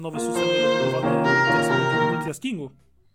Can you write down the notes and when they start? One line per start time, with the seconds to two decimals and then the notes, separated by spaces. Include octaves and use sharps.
0.13 A#3 F4
0.35 F3 C5
0.58 A#3 F4
0.80 C3
1.03 D#3 A#3 C#4 F4
1.25 C3 A#4
1.47 D#3 A#3 C#4 F4
1.70 C3 A#4
1.92 D#3 A#3